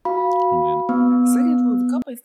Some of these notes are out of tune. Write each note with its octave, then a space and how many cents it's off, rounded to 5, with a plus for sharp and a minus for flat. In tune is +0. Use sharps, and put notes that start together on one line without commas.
F#4 +0 F5 +0 B5 -15
B3 +5 E6 -20